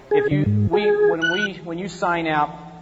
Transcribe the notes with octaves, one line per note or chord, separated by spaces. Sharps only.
G#4
D3
G#2
G#4
F#6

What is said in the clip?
If you, we, when we, when you sign out,